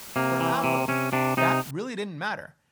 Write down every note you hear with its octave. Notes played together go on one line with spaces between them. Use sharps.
C3 A#3
E3
C3
C3 C#4
C3 D4
C3 D#4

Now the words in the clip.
for Apple, that really didn't matter